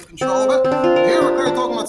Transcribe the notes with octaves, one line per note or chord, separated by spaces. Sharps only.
C4
C4
D4
F4
A#4
G4
D4
D4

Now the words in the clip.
control of it. Here we're clearly talking about